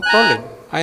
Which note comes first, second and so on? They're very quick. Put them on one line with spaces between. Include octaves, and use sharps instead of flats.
F#6 G#5 A#5